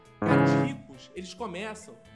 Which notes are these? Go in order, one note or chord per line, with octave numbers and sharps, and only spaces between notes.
G#2 C#3 E3